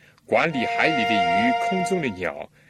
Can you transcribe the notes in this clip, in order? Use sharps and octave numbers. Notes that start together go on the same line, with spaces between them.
A#4 F5